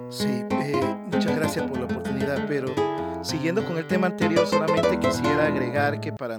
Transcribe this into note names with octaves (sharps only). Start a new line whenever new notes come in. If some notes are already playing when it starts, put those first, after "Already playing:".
Already playing: B2
G#3
G#3 A3 C4
F4
G#3 C4 E4
G#3 A3 C4
B3 D4
F2 D4 F4
B3 D4
F2 A3
A3
G#3 A3
A3
D3 A3
D3
E4 G#4
F2
C3
D3
G#3
G#3 F4 A4
B4 D5
G#3 A4 C5
A4 C5
E5
E2 B4 D5
C5 E5
B2
D4 F4
G#3
A2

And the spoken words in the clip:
Sí, eh, muchas gracias por la oportunidad, pero siguiendo con el tema anterior, solamente quisiera agregar que para